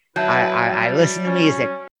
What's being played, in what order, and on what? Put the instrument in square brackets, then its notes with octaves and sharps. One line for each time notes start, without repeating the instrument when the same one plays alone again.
[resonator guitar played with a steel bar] F#3 [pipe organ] E4 B4 [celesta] E5 A5 G6
[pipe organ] G3
[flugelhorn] C#4